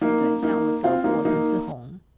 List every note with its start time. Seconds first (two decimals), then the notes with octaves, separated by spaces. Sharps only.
0.01 A#3 D#4
0.43 A#3 D#4
0.84 C4 F4
1.04 A#3 D#4
1.25 A#3 D#4